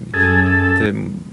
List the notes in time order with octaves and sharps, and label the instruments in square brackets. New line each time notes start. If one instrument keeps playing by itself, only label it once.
[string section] F#2 [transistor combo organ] G#4 A4
[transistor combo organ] A4